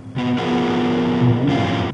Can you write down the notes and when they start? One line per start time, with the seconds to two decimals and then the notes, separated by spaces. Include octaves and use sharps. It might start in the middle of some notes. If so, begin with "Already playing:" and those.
0.16 C3 B3
0.38 F3 B3 F4 G#4 A#4
1.48 F2 A2 F3 G3 C#4 F4